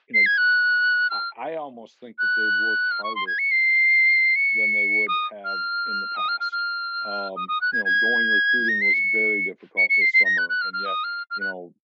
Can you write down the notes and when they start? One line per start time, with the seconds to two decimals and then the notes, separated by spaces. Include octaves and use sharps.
0.14 C7
0.26 G#6
0.38 F#6
1.10 F6
2.19 F#6
2.91 F6
3.03 C#6
3.15 C6
3.27 G#6
3.39 C#7
3.51 C7
4.36 C#7
5.08 D#6
5.44 F6
6.17 D#6
6.28 F6
6.40 F6
6.52 F6
7.36 D#6
7.48 D#6
7.61 F#6
7.73 G#6
7.85 G#6
8.69 A#6
8.81 C7
8.94 C#7
9.77 C#7
9.90 C#7
10.01 C7
10.14 C7
10.25 A#6
10.38 F#6
10.49 F#6
10.61 F6
10.73 F6
10.86 D#6
11.04 F6
11.31 F6
11.40 F#6